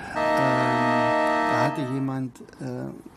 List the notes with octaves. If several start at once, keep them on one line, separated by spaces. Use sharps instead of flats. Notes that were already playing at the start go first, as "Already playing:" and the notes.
A#3 D#4 D#5 E5 A5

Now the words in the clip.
Ähm, da hatte jemand äh,